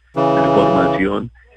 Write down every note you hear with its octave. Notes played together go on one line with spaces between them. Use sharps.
C#3 E3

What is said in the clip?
de formación